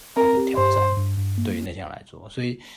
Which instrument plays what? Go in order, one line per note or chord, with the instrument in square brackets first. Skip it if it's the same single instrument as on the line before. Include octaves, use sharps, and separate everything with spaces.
[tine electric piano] C4 [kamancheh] A#4
[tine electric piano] G4
[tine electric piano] G2 [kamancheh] C5
[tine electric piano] G2
G2
G2
A#3